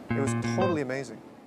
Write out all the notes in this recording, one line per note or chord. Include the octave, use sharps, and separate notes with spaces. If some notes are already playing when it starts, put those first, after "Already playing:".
A#2
A#2
A#2
G#2 C5